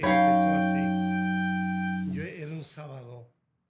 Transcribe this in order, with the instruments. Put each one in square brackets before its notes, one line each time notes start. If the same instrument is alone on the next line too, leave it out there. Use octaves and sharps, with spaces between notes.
[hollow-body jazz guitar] F#2 D#4 B5 [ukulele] C#5 F5 [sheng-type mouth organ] G5